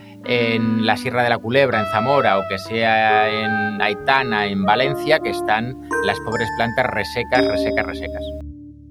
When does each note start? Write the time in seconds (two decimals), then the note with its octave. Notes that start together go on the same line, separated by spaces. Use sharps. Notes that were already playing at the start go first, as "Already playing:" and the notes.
0.25 B3
1.72 E5
3.09 G#4
3.42 G5
3.77 G#4
4.18 G#4
4.63 D#5
4.83 F4
5.20 F4
5.91 E4 A4 A#4 C6 G6
6.32 A5 A6
7.35 C#4 G4 D#5